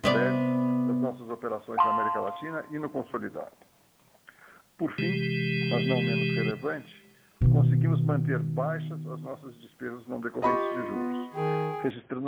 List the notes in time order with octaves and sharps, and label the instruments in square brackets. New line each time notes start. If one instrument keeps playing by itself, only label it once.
[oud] C3 B3 D5
[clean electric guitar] F5 A5 C6
[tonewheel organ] C3 E3 G#3 G4
[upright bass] B2 D#3
[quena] F4 [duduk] G4 [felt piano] D#5 B5 C#6
[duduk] B3
[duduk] D#3 [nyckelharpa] G#4 [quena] G5